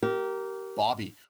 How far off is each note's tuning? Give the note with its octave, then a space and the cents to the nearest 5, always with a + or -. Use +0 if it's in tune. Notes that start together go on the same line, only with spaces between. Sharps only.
G4 -25 A#4 +0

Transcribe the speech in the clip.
Bobby.